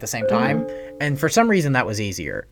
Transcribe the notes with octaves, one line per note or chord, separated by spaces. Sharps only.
C5
A4
D4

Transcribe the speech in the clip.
the same time. Mm-hmm. And for some reason that was easier.